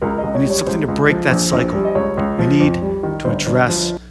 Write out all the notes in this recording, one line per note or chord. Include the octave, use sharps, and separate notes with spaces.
C#2 A#4
C#2 D#5
C#5
G3 C#5
C#2 C5
C#2
F3
A#1
A#1
G3
D#5
C#2 C#5
C#2
F3
F2
G3
D#3
G1 C5
G1
F3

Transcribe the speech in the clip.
We need something to break that cycle. We need to address